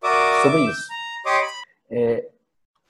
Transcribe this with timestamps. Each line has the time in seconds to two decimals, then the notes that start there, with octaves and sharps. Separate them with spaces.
0.04 F#4 A#4 D5 E5 D6 D#6
0.43 E5 D6
0.67 G6
0.90 A#5
1.26 G4 C#5 D#5 C6 D6 D#6
1.42 B5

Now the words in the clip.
sobre isso. É,